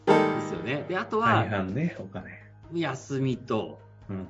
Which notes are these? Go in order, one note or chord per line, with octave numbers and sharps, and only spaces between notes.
D#3 G3 G#3 A#3 D#4 A4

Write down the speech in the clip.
ですよね。で、あと大は、半ね、お金。休みと、うん。